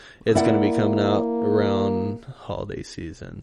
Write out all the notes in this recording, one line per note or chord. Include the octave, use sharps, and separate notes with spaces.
A#3 E4 D5 F#5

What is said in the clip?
it's going to be coming out around holiday season.